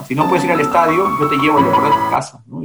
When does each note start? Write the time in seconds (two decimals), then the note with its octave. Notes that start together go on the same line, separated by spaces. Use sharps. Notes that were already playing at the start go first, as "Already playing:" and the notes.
0.21 C#3 F#3 B3 A5
0.55 E6
0.72 E6
0.89 C#6
1.05 C#6
1.22 E6
1.39 C#6
1.56 A2 E3 C#4 B5
1.73 B5
1.92 B5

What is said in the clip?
Así no puedes ir al estadio, yo te llevo el deporte a tu casa, ¿no?